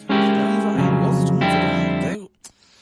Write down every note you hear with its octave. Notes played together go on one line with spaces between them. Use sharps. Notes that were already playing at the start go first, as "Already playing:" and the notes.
G#3 C#4 E4 G4 A#4
F2 C#3 F#3
F2 D3 G3 C4 E4